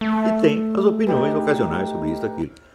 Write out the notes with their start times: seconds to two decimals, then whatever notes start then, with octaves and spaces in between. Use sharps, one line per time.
0.01 A3
1.07 D#4 G4 B4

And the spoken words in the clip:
e tem as opiniões ocasionais sobre isso e aquilo.